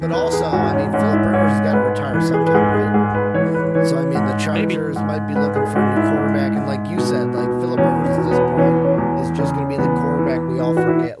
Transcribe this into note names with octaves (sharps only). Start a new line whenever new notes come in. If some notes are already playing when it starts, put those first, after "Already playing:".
Already playing: E2
E3 B4
G#4
G#2 F#4
C#4
G#2 C#4
E4
G#2 C#5
G#2 B4
E3 B4
G#4
B4
G#2 G#4
G#4
G#2 G#4
B4
E3 C#5
B4
E3 C#5
G#2
E3
G#2
G#2 B4
G#4
G#2 F#4
E4
G#2
G#2
B2
B2
E2 C#4
C#4
B2
B3
E3 C#4
C#4
E2
C#3 C#4
E2 B3
E3
E3
F#4
E4